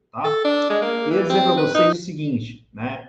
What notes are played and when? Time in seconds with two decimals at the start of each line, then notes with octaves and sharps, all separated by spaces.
0.24 A4
0.45 D4
0.70 G#3
0.82 A#3
1.11 E3
1.30 C4
1.57 B4
1.75 D#4